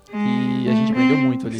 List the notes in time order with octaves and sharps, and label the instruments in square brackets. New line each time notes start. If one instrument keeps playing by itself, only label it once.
[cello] G#3
A3
C4